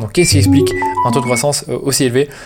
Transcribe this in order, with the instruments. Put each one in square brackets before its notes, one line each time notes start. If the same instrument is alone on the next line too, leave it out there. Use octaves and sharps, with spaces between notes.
[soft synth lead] D7
G2
C#4
F#4
B6
A5
B5
A#3
C#7